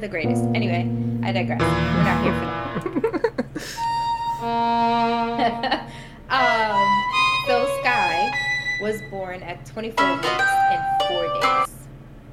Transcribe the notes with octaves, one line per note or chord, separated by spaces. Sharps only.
A#2 A#3 B3
D#2 A#2 E3 B5 C7
A#5
A#3
E5
B5
C6 D#6
C#5
G#5
B6
C#4 E5 B5
B3 F4 F#4 D#5
G5
D5
B3 C4 D6